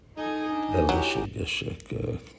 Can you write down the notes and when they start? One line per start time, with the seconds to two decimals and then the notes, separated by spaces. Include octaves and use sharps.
0.17 D#4 A4 G#5
0.49 D4 G#5
0.89 F#3 E4 G4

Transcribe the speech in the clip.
ellenségesek, uh,